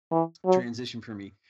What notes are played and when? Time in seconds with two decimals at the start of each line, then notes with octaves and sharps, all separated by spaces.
0.12 E3
0.46 F#3